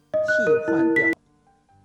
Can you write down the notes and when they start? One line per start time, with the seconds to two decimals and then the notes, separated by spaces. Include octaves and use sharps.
0.14 D#5
0.28 F#6
0.47 A#4
0.68 E4
0.96 B6